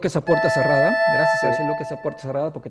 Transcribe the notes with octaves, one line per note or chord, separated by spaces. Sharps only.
E5 A5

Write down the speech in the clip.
que esa puerta cerrada, gracias al cielo que esa puerta cerrada, porque